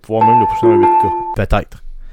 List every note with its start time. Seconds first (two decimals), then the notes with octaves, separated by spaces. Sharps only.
0.21 A5
0.63 F4
0.83 A5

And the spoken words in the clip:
pouvoir même le pousser en 8K. Peut-être.